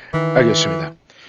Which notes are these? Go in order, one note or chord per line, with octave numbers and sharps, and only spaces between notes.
D#3 E3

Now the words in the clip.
알겠습니다.